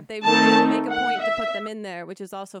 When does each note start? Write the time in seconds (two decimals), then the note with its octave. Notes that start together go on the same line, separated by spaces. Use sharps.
0.25 D#3 A3 C4 D#4 A5
0.89 F#5
1.22 E5